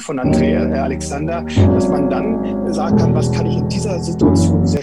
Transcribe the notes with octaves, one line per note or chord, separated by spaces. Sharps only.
D#2 D#3 F#3
G#1 G#2 F#3 C#4
E1 E2 B2 A3
F#1 F#2 E3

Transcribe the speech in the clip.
von Andrea, äh, Alexander, dass man dann äh, sagen kann, was kann ich in dieser Situation, die sehr